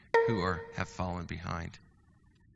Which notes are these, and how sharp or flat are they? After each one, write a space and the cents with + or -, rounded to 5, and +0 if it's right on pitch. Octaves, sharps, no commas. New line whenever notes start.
A#4 -30